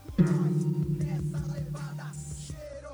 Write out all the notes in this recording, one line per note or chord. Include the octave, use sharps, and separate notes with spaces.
D3 D#3 F3 F#3